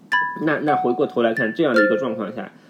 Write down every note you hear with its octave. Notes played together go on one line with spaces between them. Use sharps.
B5 G#6 A6
F#5
A6
C5 F6 A6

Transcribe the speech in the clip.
那那回过头来看，这样的一个状况下，